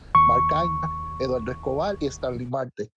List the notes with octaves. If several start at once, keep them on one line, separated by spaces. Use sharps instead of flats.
D#2 C#6